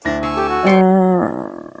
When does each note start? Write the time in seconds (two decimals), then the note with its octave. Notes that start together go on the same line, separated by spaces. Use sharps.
0.05 D2 D4 E4 A#6
0.23 D3 G#5 C#6 E6
0.37 G4 A4
0.49 F#4
0.67 C5 D5 C7 C#7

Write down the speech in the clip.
Euh,